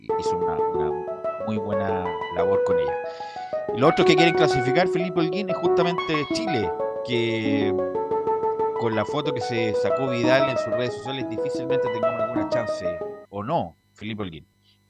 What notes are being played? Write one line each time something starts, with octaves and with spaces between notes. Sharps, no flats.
A4
A4
A4
A4
F#4
G#5
E5
E5
C#5
A4
C#5
A4
B5
B5
B4
B4
B4
G#5
E5
G#5
F#5
D#5
G#4
F#5
F#4
F#5
F#4
F#5
F#4
F#4
E5
F#4
C#5
E5
F#4
B5
C#6
C#6
E4
F#5
A4
C#5
C#5
A4
C#5
C#4
F#4
C#5
A4
A4
A4
A4
A4
B5
B5
A4
B4
F#5
B4
B4
E5
C#5
D#4
E5
D#5
D#5
G#4
G#5
E4
B4
E4
B4
B5
E5
E5
D#4
D#5
D#5
D#5
G#4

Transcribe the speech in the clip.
hizo una, una mu- muy buena labor con ella. Y los otros que quieren clasificar, Felipe Holguín, es justamente Chile, que con la foto que se sacó Vidal en sus redes sociales, difícilmente tengamos alguna chance, o no, Felipe Holguín.